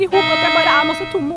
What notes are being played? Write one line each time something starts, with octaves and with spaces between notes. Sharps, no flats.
D#4 E5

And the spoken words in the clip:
i hop, at jeg bare er masse tomme